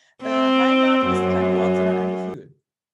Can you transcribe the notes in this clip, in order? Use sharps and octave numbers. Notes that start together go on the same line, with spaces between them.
C4
F#2